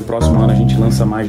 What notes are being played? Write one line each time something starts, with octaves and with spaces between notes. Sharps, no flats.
D#2
C2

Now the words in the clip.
o próximo ano a gente lança mais